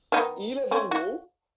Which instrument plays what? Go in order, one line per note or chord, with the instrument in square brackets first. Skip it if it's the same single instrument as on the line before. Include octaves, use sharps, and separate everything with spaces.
[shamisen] D#3 B3 D#4
C4 C#4
F#4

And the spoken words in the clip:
e levou um gol